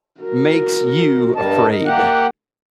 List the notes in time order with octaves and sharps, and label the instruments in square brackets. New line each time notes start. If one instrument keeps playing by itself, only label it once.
[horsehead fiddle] F#4 A#4
[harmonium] G2 G3 A5 [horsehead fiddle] A#4 D#5
[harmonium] A#3 G4 F#5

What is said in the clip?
makes you afraid?